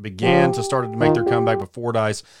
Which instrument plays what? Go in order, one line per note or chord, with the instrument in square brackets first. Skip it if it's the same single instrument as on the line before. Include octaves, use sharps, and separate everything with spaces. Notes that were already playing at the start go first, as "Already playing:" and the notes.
[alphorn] F3 [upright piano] G4
[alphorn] D#3 [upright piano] F4
[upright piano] G4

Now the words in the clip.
began to started to make their comeback, but Fordyce